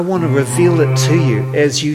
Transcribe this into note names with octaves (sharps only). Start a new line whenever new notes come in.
B2
C3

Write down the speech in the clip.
want to reveal it to you as you